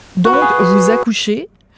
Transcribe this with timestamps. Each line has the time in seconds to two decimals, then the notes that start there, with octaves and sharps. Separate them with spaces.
0.25 F#4
0.33 B4
0.41 G#4